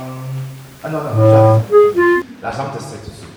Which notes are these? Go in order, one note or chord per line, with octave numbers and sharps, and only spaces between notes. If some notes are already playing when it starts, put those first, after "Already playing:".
A2
G#4
F4